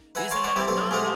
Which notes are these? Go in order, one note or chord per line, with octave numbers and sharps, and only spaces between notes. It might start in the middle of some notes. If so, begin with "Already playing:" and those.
B4 E5 F#5 G#5 A#5
A#4 C#5 F5 A5 C6
D5 F5 F#5 B5 C#6
G3 C4 E4 D5
B1 C4 A4 F5
G#3 A3 C4 G4 D#5 F#5